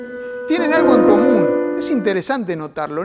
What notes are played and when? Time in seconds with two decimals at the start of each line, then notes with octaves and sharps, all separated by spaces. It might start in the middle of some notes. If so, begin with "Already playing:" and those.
Already playing: B3
0.57 B3 D4
0.76 F4
0.82 C4 D#4
1.07 B3 D4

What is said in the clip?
tienen algo en común. Es interesante notarlo.